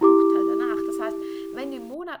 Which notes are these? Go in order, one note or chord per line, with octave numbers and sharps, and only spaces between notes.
E4 G4 D6